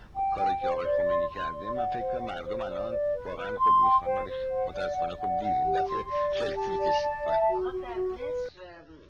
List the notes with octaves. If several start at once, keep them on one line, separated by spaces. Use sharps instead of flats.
G5
G5
C5
D5
C6
C6
D5
F#5
C5
C5
C5
D5
D5
B4
B4
C6
G5
C5
C5
F#5
D5
D5
F#5
F#5
G4
C6
D5
G4
A5
D5
A5
E5
F#4
F#4
F#4
B4